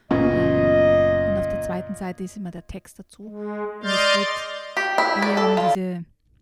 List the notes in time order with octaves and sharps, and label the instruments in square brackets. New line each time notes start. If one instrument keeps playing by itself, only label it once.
[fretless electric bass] F#1 B3 C#4 [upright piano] A#2 [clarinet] D#5
[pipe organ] G#3
D5 D#5 C6 F6 G6 A6
[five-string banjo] G4
E4
D5
A4
F4